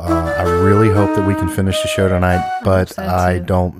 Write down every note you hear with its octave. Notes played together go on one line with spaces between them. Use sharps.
E4
D5
A4
D#4
D#5
F#5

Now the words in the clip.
Uh, I really hope that we can finish the show tonight, but so, I don't